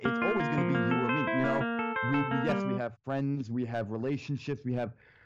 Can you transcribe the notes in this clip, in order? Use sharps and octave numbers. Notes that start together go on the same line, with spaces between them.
A#3
F4
A#3
F3
A#3
A4
C5
E4
A#3
A#3
A4
C5
A4
A#3
G3